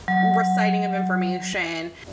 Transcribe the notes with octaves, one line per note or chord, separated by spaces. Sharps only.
F#3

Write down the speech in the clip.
reciting of information,